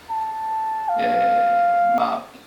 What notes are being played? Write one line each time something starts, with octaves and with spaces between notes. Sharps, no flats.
A5
F5